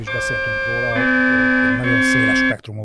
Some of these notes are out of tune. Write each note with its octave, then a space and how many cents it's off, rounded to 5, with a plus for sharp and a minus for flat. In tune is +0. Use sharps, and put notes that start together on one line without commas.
C5 +30 D6 +10
C4 -35 D5 -20 G#5 -10
C4 +0 C#5 +30